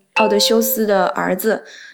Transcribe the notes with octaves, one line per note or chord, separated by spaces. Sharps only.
C5 A5 E7 F7
D5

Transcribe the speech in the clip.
奥德修斯的儿子，